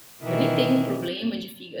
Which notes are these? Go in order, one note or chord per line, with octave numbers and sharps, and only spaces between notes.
B2 D#3 E3